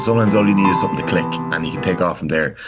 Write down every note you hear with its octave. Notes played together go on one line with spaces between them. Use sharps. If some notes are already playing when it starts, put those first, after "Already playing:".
Already playing: C3 A5 C6
E3 B3
B5
C3 A5 C6
E3 B3
C3
E3 B3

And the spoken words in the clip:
Sometimes all you need is something to click, and you can take off from there.